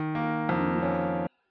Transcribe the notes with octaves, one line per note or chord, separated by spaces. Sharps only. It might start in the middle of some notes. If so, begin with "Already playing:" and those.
Already playing: D#3
A#3
F2
C#4